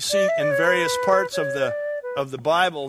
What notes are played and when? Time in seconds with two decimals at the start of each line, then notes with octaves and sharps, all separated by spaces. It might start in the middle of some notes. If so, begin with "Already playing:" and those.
0.10 D5
0.28 E5
0.39 D5
0.51 C#5
0.63 B4
1.32 C#5
1.67 D5
2.02 B4